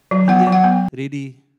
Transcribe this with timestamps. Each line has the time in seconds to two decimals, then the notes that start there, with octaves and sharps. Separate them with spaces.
0.11 F#3
0.28 B3 F#5
0.47 F#3
0.52 F#5
0.64 B3